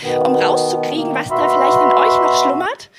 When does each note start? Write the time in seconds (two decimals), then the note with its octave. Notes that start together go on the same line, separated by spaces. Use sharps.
0.02 B2 D#3 B3
0.96 D#3 A#3
1.31 B2 F#4 E5 B5 C6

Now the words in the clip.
um rauszukriegen, was da vielleicht in euch noch schlummert.